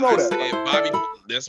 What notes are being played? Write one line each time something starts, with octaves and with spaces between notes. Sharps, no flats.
F4
A4 B4
E4 C5
A4 D5
A4 B5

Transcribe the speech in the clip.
know I that, said right? Bobby. That's